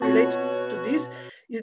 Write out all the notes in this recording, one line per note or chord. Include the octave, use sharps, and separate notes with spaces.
B2 C4 F4 F#4 C#5